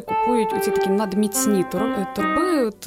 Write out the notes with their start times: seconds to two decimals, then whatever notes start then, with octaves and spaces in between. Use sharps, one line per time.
0.08 A4
0.50 G4
1.35 C4
1.77 C4
2.19 D#4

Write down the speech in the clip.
купують оці такі надміцні е, торби от,